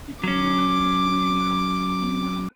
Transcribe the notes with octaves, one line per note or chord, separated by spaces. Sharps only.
F#3 C#4 D6